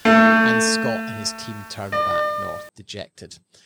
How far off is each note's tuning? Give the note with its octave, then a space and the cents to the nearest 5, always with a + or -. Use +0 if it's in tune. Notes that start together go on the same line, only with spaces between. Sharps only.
A3 +25
D5 +40